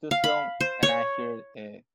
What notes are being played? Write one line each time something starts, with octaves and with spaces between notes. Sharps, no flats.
F5
B5
C5
C#5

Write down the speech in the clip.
this film and I hear uh,